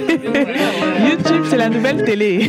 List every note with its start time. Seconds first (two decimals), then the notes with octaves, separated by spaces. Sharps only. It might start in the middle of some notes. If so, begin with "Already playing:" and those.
Already playing: C4
0.26 A#3 C4
0.59 G3 D4
0.82 D#4
0.93 C4
1.03 D4
1.25 D#3 D#4
1.58 A3
1.91 C3